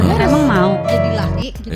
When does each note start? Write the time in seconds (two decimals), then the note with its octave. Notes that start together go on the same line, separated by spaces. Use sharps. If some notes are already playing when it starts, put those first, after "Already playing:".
Already playing: F2 C#3 E3
0.23 D5 E5
0.53 D#5 F5
0.84 F#2 C#3 E3 D5 E5